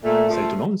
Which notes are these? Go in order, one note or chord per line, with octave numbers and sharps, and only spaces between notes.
A#2 A3
F3 A3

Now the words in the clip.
Salut tout le monde.